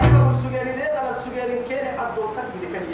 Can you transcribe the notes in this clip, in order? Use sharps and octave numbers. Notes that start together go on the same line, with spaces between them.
B1 E2 B2